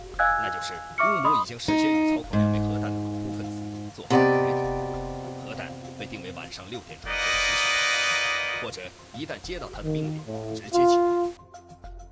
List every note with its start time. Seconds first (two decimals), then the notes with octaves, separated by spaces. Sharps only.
0.19 D#5 F5 G#5 E6 F#6 G#6
0.98 E5 C#6 D6 F6 C#7
1.25 D#5 B5 C6 D#6
1.68 D#4
2.33 G#2
4.10 C3 B3 B4 D5 D#5 G5
7.07 A#3 D#4 B4 D5 D#5 F#5
9.83 D#3
10.25 A2
10.73 F4